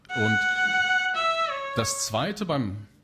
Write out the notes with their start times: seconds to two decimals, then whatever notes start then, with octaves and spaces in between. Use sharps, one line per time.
0.11 F#5
1.15 E5
1.50 C#5